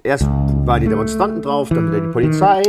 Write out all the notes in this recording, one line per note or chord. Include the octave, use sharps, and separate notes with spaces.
C#2
A3
E3
D#3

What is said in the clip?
Erst waren die Demonstranten drauf, dann wieder die Polizei.